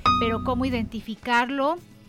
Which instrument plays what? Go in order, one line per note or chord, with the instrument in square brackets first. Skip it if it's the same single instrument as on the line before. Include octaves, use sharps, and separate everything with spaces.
[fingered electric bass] A#1 F#2 B3 [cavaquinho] D#6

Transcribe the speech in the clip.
pero cómo identificarlo,